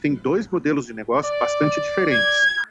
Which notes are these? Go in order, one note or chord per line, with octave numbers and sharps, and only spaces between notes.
D5
G#6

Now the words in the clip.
tem dois modelos de negócio bastante diferentes.